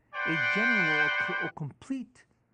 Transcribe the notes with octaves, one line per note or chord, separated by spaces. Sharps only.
B4 C5 D5 F#5 G5